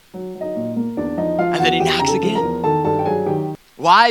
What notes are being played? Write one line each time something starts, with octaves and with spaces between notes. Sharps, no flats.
F#3
F#3
D#4 D#5
A#2
A#3
E2 D4 D5
F3 D#4 D#5
F3 F4 F5
E2 F#4 F#5
E2 G4 G5
C#3 A#5
A4 A5
F3
A#4 A#5
E2
D#3 A4 A5
G2 A4 A5
G5
F#3 G#4 G#5
D#3 G4 G5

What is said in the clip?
And then he knocks again. Why?